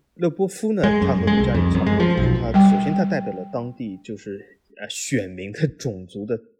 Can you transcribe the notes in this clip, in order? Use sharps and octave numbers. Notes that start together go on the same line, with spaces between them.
G#3
F#2
G#3
C2
F2
F#2
G#3
F3
B1
G3 G5